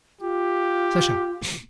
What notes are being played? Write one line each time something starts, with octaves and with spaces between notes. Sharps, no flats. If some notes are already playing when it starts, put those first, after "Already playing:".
F4 G4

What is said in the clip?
Sacha.